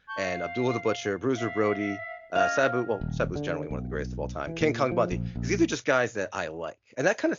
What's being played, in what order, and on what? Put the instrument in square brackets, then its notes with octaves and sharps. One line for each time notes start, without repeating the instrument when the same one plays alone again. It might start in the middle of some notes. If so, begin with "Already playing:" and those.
[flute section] A5 C#6 G6
F5
E5 F5
[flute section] C#4 D#5 [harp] F5
[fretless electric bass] D#1
D3
B1
E3
A#2
F3
A#1
A#1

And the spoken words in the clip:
and Abdullah the Butcher, Bruiser Brody, uh, Sabu, well, Sabu's generally one of the greatest of all time. King Kong Bundy, because these are just guys that I like, and that kind of